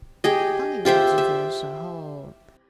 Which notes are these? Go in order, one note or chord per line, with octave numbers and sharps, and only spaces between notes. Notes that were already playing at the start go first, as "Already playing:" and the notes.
G4 G#4 D#5
F4 G4 C5 E5
E5